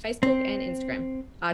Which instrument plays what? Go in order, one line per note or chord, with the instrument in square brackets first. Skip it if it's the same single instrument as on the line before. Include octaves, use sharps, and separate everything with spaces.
[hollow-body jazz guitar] C4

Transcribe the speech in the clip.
Facebook and Instagram. I